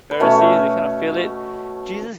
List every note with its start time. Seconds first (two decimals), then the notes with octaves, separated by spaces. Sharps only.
0.11 B4
0.20 B2 A3 C#4 C#5